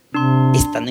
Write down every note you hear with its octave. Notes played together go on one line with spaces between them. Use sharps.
C3 D4 C6